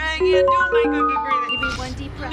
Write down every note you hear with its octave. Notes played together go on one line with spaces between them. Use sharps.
F#4
C#5
C6
F#6
A#4
D4
D#6
A5
D6
F7
F6